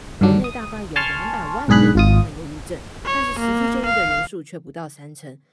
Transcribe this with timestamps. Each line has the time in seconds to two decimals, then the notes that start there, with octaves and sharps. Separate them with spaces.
0.21 G2 D3 D#3 F#3 D4
0.44 D#6
0.96 G#5 A5 C6 C#6 F6
1.68 B1 G#2 D4 G#4 B5 F#6
1.95 G#1 F4 D#6
3.05 C#5
3.39 A#3
3.86 F5